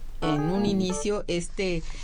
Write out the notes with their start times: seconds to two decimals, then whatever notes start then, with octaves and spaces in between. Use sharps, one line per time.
0.22 D4 D#4 A4 E5 F#5 C#6
0.36 G#4 G5
0.55 A#2 A#3 G#5
0.67 E2 A2
0.90 A4 D5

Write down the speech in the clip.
en un inicio este